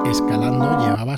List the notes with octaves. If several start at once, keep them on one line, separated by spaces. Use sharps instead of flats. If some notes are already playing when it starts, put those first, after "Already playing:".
Already playing: B2 G#3 B3 D4
D3 G3 A#3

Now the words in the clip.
escalando, llevaba